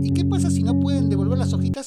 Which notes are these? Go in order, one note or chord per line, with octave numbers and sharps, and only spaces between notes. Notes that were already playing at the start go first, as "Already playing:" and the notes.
Already playing: F#2 C#3 F#3 C#4
F#2
F#3
C#4
C#3
F#2
F#3